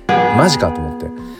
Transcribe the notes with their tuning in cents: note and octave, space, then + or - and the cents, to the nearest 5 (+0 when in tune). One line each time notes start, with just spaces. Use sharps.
B3 -30 G#4 -5 G5 +0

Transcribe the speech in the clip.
マジかと思って。